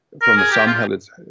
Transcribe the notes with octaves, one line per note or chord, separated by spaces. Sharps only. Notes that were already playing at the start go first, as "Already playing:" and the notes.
A#4
G#4
G4
F4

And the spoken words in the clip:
från ett, samhället,